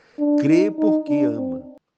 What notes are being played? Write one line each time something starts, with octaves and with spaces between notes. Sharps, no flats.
D4
D#4
D#4
D4
C4